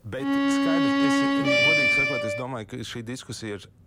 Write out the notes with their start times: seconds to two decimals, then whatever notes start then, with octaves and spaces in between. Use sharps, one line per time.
0.23 C#4
1.47 D5